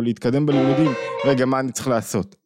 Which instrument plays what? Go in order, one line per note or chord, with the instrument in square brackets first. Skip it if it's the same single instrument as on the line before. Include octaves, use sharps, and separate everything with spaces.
[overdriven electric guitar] D4 C5 [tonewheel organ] E4 G4
[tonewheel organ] A#4 C5 [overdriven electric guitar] C#5 C6
[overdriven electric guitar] C#5